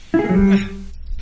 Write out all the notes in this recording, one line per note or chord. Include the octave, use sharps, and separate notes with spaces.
E4
G#4
A#3
F#3
G3